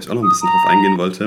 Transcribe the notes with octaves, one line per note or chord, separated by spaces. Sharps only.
D#6
A#5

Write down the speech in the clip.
ich auch noch ein bisschen drauf eingehen wollte.